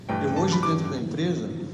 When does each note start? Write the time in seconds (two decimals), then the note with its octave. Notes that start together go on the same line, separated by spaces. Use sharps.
0.09 G2 E3 A3 G5
0.27 G5
0.36 A5
0.52 B5
0.63 D6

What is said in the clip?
Eu hoje dentro da empresa